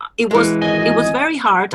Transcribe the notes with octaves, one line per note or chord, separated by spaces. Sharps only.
E3 G#3
G#1 D#5 G#5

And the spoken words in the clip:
It was it was very hard.